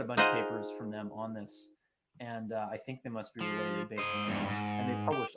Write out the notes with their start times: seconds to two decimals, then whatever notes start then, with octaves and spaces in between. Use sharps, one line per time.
0.17 D#4 F4 G#4 C5 D#5 F#5
3.41 F3
3.98 C5 D#5
4.28 E2 G2
4.47 G#2
5.12 G4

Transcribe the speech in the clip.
a bunch of papers from them on this and uh, I think they must be related based on the names. And they've published